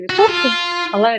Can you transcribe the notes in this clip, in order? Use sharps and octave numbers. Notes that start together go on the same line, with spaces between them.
F#4
A4
F4